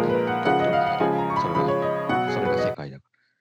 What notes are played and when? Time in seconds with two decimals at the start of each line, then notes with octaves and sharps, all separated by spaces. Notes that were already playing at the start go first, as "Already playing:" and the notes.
Already playing: A#2 F3 G#3 A#4
0.10 B4
0.27 F#5
0.45 C#3 F3 G#3 F#5
0.60 D#5
0.73 F5
0.86 F#5
1.00 C#3 F3 G#3 G#5
1.18 A#5
1.30 C#6
1.36 B5
1.55 C#3 F3 G#3 B5
1.68 C#5
1.82 D#5
2.09 B2 F#3 F#5
2.28 G#4
2.45 B4
2.58 D#5